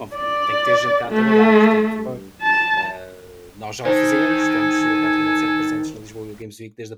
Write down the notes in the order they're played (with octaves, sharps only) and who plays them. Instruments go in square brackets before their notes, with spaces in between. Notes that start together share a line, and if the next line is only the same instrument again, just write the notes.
[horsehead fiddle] D5
A3
A5
[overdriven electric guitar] D#3 [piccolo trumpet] A4 [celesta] C5 [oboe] G#5